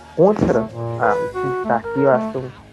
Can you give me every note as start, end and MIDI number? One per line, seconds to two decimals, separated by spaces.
0.51 0.64 57
0.71 0.97 46
1.03 1.28 71
1.34 1.62 66
1.65 1.77 57
1.84 1.94 70
1.97 2.11 70
2.12 2.29 57